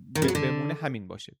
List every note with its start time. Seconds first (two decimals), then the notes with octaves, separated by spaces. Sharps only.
0.15 D#3
0.22 C#3
0.28 F#3
0.35 D3